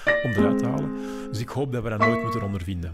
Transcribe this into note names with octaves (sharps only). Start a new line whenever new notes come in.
D5 A#6
G#3 C4
A#3 E5 C#6 B6